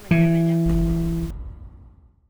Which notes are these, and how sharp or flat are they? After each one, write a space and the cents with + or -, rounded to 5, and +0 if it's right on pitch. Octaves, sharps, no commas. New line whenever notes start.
E3 +15